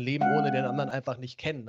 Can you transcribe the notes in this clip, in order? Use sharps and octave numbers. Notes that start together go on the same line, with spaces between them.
G#3 C#4 F5 F#5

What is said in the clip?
Leben ohne den anderen einfach nicht kennen.